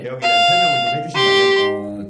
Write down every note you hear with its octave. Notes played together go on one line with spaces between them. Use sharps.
F5
G4 C6